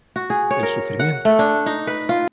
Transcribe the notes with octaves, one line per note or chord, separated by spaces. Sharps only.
F#4
G#4
C#5
A#4
F#5
A3
D4
D#4
B4
F4